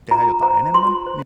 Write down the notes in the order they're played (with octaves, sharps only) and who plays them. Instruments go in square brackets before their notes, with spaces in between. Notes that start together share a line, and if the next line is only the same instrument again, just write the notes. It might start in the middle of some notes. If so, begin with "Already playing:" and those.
[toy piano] F4 A#5
C5 A#5
F4 C6
C5